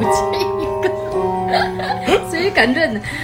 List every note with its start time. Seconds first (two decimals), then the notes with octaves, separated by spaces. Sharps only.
0.03 G#3 G4 C#5 A#5
1.13 F#3 F#4
1.89 C5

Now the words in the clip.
狗。界一哥，所以感认，